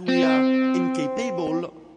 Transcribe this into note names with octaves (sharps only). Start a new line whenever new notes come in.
C4